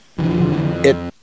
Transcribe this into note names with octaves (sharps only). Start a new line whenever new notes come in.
F2 D3 E3
F3
D3
E3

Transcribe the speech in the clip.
it